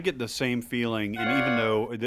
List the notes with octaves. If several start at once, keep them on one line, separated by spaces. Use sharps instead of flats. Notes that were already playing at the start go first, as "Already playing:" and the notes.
F4 C#5 D5 F#5